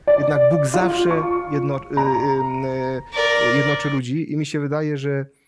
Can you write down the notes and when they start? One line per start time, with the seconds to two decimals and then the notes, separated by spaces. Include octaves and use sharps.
0.07 D5
0.74 F4
1.11 C#6
1.97 A#5
3.14 A#4 D5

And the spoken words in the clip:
jednak Bóg zawsze jedno, y, y, y, jednoczy ludzi i mi się wydaje, że,